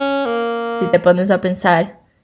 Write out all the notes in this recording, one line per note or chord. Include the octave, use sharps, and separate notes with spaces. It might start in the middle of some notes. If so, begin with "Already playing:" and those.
Already playing: C#4
A#3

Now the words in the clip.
Si te pones a pensar